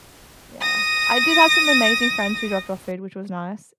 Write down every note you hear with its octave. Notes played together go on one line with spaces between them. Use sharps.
D#6 A#6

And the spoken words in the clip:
yeah, I did have some amazing friends who dropped off food, which was nice.